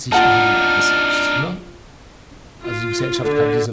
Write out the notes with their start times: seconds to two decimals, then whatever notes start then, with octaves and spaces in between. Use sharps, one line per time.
0.12 D4 D#4 F4 F#5 A5 F6
2.63 F4
3.19 D3